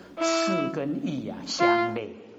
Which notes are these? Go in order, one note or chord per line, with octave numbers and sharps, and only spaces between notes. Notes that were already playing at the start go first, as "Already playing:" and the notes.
E4
F4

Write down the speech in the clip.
事跟义啊相类。